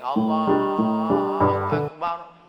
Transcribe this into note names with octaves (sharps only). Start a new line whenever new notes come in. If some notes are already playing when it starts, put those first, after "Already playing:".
A2
G3 D4
A2
G3 D4
G2
D3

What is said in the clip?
Allahu akbar.